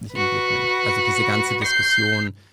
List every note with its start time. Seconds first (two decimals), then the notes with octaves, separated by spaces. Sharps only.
0.12 F#4 B4
1.63 G6 C7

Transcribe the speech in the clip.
nicht in den Blick nimmt. Also diese ganze Diskussion,